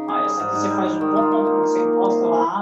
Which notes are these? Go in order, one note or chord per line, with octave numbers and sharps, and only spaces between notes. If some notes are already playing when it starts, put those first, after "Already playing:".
Already playing: C#3 D#4
G#4
G3
G#2
G#2
G3
G3
D#3
F4
D#3
A#3
A#3
A#3
A#3
C3
F3